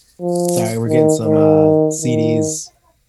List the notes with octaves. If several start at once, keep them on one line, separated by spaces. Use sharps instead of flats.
F3
D#3
D#3
D#3